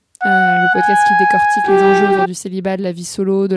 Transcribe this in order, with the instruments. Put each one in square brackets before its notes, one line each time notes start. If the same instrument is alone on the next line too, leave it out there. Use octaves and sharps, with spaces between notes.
[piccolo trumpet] F#5
G#5
[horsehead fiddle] G4